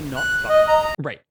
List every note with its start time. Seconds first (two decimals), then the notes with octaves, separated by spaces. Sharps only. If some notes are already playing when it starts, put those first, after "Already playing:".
0.16 F#6
0.49 D#5
0.68 A#5